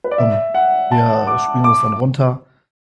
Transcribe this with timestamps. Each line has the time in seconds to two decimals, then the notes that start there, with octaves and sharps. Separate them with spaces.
0.04 B4
0.11 D5
0.18 E5
0.54 F#5
0.92 A5
1.27 D6
1.64 D6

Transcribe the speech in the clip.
komm, wir spielen das dann runter,